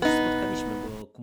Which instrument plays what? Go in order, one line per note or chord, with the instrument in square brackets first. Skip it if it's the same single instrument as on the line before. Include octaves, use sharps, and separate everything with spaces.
[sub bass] D#1 [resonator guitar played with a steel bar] B3 D#4